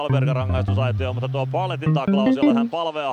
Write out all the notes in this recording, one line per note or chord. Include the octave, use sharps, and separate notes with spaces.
C3
D3
C3
G2
F2
G2
G2
A#2
G#2
F2
G2
A#2
C3
D#3
G3
G#3
C4
D4
A#3